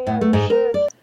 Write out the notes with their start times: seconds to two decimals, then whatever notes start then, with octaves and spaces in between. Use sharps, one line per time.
0.07 A2
0.21 A3
0.33 G#2
0.50 A#4
0.74 D5